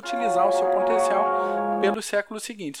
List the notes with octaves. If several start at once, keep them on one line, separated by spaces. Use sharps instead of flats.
C#3 F4
F#3 A#3
C#3
F#3 A#3
C#3 G#4
F#3 A#3
F#4
C#3 G#4
F#3 A#3
G#2 A#4
F3 G#3
G#2 C#5
F3 G#3 C#5